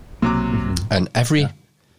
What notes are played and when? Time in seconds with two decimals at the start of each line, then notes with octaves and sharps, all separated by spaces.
0.22 B1 C3 F#3 A#3 D6